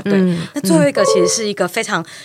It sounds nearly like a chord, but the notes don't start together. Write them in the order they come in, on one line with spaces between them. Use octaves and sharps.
C#5 C#6 C5 A4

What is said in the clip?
对，那最后一个其实是一个非常